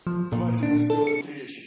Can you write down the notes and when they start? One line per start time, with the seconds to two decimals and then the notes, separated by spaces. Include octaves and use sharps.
0.07 F3
0.32 A#2
0.63 D4
0.90 A4
1.07 C#7